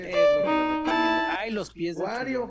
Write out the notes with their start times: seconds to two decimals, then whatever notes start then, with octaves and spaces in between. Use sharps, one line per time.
0.13 D5
0.45 D#4
0.84 E4 A5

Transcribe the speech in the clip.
Es lo que les recomiendo. Ay, los pies de Wario.